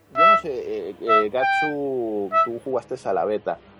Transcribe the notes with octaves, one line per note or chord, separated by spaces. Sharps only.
E5
E5
G5
E5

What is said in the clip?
yo no sé, eh, eh, Gatsu, tú jugaste a la beta,